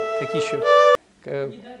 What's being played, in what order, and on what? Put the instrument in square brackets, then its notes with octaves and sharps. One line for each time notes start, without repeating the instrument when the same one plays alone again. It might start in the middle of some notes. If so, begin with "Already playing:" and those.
Already playing: [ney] A4 [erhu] E5
[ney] B4 [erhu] D5